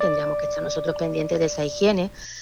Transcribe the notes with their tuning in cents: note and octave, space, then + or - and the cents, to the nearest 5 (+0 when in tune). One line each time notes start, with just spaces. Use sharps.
D5 +5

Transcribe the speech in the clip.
Tendríamos que estar nosotros pendientes de esa higiene.